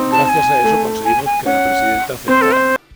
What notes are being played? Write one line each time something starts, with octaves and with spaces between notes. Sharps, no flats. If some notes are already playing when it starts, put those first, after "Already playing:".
Already playing: C4 D#4
A5
A5
G#5
A3
G#5
G#5
C#4 F#5
C4 C5
A4
C5